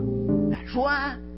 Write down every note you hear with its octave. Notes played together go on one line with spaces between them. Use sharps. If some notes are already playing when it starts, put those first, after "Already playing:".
Already playing: A#2 G#3 C4 G4
D#3 G#3 D4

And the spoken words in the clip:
la joie,